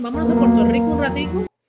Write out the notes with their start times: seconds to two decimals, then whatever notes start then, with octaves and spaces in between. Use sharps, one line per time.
0.14 E2 A#3
0.25 F#3 B3
0.37 A#3
0.46 E2
0.61 E2
0.77 E2
0.92 E2
1.09 F#3
1.25 F#3